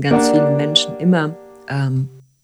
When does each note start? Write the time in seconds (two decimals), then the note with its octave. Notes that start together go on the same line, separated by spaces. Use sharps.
0.11 A#3 D4 G4 D5 F#5